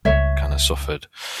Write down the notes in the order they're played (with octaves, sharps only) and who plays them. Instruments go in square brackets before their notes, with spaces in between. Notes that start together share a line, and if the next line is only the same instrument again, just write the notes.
[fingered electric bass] C#2 C#3 G3 [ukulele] C#5 E5